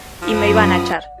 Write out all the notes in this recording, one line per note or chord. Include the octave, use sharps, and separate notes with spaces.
F#2 F3 B5 D#6